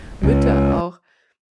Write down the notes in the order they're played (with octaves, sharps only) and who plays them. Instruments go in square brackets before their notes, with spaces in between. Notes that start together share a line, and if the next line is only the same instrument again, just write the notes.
[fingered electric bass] C#2